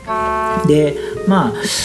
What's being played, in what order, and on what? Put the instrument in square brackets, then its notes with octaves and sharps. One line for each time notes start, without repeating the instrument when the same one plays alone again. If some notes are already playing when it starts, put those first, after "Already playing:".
[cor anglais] A3 [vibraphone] F#4
[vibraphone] A4
G#4
G#4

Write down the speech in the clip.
でま